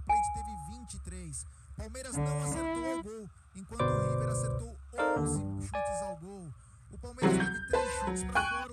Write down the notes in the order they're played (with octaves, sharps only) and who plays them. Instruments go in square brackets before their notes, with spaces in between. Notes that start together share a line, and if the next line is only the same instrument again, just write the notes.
[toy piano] G#5
[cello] D3
E4
[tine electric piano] G1 B2 B4 C5 D5 D6
D#4 A4 A#4 C5 D5 F5
D#2 D3
G2
D5 G#5
[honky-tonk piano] C3 E3 F#3 G3 C4 F#4
G6
B4 C5 A5
F#3
G5 G#5 C#6 F#6